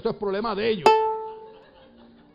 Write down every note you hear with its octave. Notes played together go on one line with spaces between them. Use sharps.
A4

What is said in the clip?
Eso es problema de ellos.